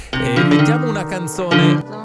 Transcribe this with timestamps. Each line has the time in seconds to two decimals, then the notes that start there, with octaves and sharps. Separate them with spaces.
0.13 C3
0.36 D3 F3
0.51 D3
0.59 D#3
1.51 D3 F3